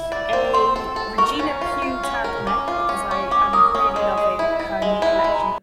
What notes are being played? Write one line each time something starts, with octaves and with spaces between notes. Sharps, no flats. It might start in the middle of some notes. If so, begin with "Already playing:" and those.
Already playing: E4
D5
C4
C4 C6
A4
A4
A#4 C#6
C#4
F4
F4
C#4
A#4
C#4 D6
F4
D6
C#4
C#4 C#6
C#4 D6
A#4 D#6
C#4 D#6
G#3
G#3
E4
E4
G#3
E4
B5
G#3
A#5